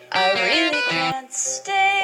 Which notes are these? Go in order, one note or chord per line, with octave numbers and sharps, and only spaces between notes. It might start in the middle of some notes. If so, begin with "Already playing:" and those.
G4
A#3
F4
B4
E3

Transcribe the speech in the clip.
I really can't stay.